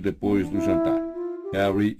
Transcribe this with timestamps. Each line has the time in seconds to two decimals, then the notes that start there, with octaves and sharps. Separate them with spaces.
0.21 B3
0.31 D4
0.42 D4
0.52 E4
1.14 F4
1.44 G4